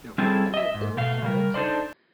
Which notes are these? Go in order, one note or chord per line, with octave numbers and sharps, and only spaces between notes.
G3 C4 C#4 E4 G#4 A4
D#5 E5
G#2
B2 A3 F5
C#3 G3 A#4
D4 D#4 A4 C5 D5